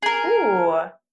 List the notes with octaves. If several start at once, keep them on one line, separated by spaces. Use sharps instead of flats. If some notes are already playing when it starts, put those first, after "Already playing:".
G#4 A#4